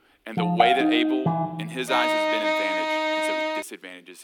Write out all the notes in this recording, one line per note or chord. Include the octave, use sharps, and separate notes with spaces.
F3
F5
D#4
E3
D#4
D#4